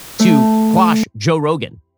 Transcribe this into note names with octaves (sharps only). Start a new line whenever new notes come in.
A3